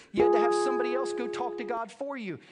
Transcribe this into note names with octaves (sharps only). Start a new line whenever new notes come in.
F4 G#4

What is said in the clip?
You had to have somebody else go talk to God for you.